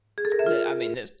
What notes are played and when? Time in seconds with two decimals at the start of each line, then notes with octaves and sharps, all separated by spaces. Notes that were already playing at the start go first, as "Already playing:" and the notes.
0.18 G#4
0.25 A4
0.32 A#4
0.39 E5
0.46 F4